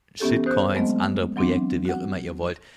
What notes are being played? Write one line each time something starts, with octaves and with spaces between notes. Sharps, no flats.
E3 B3 C#4 G4 A4
C5 D#6 F#6 G6
F#3 G#3 A3 B3 C4 D#5
E3 F#3 B3 C4 D4
F#4 F#5